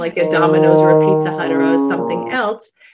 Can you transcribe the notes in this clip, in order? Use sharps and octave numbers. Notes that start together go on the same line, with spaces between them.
D#3
C#3
A#2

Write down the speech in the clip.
like a domino's or a pizza hut or a something else